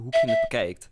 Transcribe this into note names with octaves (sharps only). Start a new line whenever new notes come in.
E5
E5